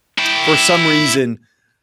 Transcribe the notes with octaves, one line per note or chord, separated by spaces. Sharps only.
E4 G5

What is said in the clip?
for some reason,